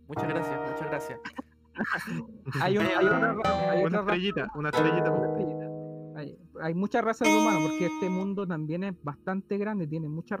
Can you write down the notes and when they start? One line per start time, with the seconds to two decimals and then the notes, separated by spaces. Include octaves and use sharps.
0.16 C2 D3 A#4 D#5
2.80 E4
3.11 E3 C4
3.44 E2 F3 G3 D5 G5
3.58 E3 F#3
4.73 D#3 G#3 B3 G#4 A4 B4
7.25 D#4